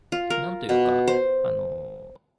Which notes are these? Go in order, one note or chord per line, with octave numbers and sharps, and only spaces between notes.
F4
A#4
B2
C5